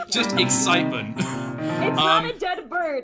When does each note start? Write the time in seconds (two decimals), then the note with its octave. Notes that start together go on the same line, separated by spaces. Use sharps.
0.16 A#3
0.22 G3
0.33 C3
0.43 C3
0.54 C3
0.70 D#3
1.16 C3
1.32 A#2
1.48 A#2
1.58 D#3
1.69 F3
1.79 C3